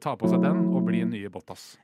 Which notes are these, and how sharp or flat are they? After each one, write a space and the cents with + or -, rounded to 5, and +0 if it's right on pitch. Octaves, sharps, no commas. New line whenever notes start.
F#3 -30 A3 +10 E4 -10